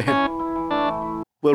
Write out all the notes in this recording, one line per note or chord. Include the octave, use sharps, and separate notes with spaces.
E3 C#4
E3
E4
E3
A3 D4
E3
E4